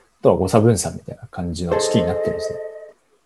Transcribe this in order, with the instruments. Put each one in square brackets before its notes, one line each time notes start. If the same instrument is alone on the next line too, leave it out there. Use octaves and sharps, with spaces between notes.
[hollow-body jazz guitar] G#4 A4 C5 [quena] D#5